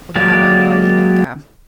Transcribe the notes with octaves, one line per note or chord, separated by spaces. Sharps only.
F#3 G#3 A#3 G4 D5